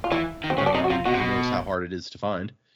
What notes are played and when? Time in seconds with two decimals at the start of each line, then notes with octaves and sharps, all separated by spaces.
0.04 F4
0.12 E3 E4
0.44 D#3
0.50 C4
0.58 C#3 C#4
0.66 D4
0.75 C3 D#4
0.84 F#4
0.90 C3 F4
1.05 B2 F#4
1.14 C3
1.20 B2